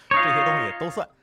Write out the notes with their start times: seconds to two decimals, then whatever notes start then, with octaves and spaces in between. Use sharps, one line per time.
0.11 C#5
0.14 D#4
0.17 F5
0.19 F4
0.22 D#5